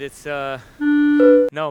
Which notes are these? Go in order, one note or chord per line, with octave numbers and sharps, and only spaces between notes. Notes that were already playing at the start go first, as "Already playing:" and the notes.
D4
B4